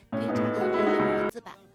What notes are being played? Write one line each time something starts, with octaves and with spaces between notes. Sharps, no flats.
A2 C#4
B3 D#4
A2
G#3 F#4
G#3 E4
D#4 F#4
C#2